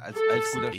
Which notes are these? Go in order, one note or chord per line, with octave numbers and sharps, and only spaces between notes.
A4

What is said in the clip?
Als, als, guter einen Brief.